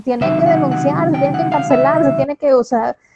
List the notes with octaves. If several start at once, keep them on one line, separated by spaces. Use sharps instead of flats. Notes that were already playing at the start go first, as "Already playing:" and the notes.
C#2 C3 D#3 F#3 E5
F#5
F#5
G5
F#5
F5
E5